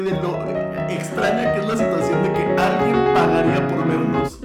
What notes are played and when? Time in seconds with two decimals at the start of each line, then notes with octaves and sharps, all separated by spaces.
0.11 D#3 C#5
0.34 E5
0.44 F#3 C#4 E5
0.55 D#5
0.77 D#3 E5
1.11 F#3 C#4
1.18 F#5
1.23 E5
1.45 D#3 D#5
1.79 F#3 C#4 E5
2.01 G#4
2.12 D#3 A#4
2.34 G#4
2.46 F#3 C#4
2.57 F#4
2.79 C#3 G#4
2.94 F#4
3.06 G#4
3.14 E3 B3
3.47 C#3
3.81 E3 B3
4.14 C#3 G#4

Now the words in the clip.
de lo extraña que es la situación de que alguien pagaría por vernos.